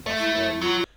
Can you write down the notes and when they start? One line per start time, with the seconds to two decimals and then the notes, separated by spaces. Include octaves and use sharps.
0.06 A3
0.19 E4
0.61 F#3 F4